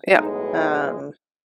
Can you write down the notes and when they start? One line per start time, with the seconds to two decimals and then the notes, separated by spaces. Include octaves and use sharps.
0.14 B1 A2 G#3 B3 D#4
0.53 E4